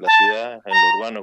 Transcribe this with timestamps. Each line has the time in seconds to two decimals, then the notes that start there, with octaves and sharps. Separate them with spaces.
0.07 A5
0.71 A#5